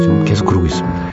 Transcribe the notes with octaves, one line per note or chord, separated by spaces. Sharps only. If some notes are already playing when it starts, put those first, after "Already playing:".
Already playing: A#4 C#5
G#2
F#3
F2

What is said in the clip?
지금 계속 그러고 있습니다.